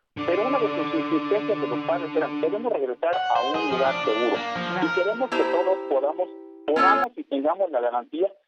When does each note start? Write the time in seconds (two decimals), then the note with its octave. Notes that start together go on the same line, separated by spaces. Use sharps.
0.17 D3 D4
3.14 F#5
3.36 C5
3.55 G#4
3.72 F3
3.85 D4
4.05 D4
4.35 A#3
4.55 F3
4.82 A#4
5.32 E4 G4 C5 A#5
6.76 C#4 F4 A4 C#5